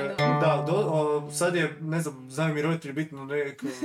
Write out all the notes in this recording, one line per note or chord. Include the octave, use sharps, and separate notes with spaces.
D3 D4 C6